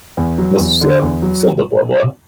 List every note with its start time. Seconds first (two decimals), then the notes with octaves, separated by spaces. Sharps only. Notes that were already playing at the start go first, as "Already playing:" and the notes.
0.17 E2
0.38 F#3
0.59 E2
0.81 D3
1.02 E2
1.22 F#3